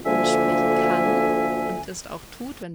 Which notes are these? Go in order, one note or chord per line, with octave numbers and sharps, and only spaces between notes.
D2 D3 F3 A#3 E5 G#5